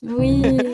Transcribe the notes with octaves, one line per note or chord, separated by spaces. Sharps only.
C#2 C3 D#3
E3
F#3